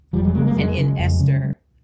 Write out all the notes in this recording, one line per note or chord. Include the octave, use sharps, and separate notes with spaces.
F2 F3 G3
F#3 G#3
C#3 G#3 A#3
G#3 A#3
F2 F#3 G#3
C#3
F2
C#3